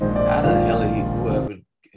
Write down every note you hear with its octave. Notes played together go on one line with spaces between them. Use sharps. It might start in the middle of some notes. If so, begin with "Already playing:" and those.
Already playing: A#1 G#2 D#3 C5 D#5
D5
A#1 G#2 D#3 F4
C3 D#3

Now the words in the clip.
How the hell he whoever